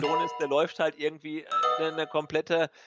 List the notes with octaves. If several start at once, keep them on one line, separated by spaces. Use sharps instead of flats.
A#4 D#5 F#5 B5
E6
B4 D#5 F#5 D#6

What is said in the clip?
Donis, der läuft halt irgendwie eine, äh, eine komplette